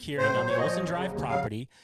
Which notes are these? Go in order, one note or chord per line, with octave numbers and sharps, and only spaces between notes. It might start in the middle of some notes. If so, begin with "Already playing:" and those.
A2 C5
F#3
A#2 C#5
D#5
F3
F#2
C#3 F#3
D#2
C#3 F#3 F5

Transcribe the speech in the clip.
hearing on the Olson Drive property